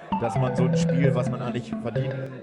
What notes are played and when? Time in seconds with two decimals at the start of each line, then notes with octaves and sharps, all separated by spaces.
0.12 G3 A5
0.24 G5
0.36 C3 E5
0.47 B4
0.58 E3 C5
0.73 B4
0.81 E3
0.89 B4
1.04 C3 C5
1.27 A3
1.49 A3
1.73 A3
1.95 C3 C5
2.11 C5